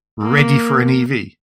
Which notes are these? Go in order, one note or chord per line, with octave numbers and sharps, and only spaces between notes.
A#3